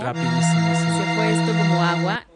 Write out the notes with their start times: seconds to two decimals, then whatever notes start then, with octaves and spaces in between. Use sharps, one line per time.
0.11 E3 F5 A#5 C7